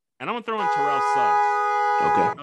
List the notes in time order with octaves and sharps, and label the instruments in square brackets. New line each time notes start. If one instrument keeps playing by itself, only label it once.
[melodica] G#4 B4